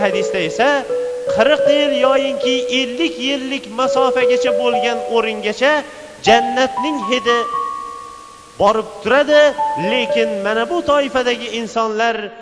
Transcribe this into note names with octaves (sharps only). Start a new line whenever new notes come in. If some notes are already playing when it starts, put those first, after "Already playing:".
Already playing: B4 C#5
A4
B4
C#5
C#5
D5
C#5
B4
C#5
B4
B4
D5
F#5
G5
B5
C#6
D6
C#6
B5
A5
C#5
D5